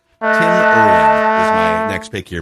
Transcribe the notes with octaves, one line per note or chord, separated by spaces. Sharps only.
A3 D#5 A5 F#6